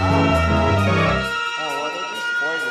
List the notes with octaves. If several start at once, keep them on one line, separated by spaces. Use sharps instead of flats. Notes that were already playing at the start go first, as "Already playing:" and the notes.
Already playing: F#2 E5 E6
C#3 E3 A3
E2
C#3 E3 G#3
G2 E5 E6
D#5 D#6
E3 A3 C#5 C#6
D5 D6
C2 E5 E6
E6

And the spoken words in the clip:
A hora do spoiler.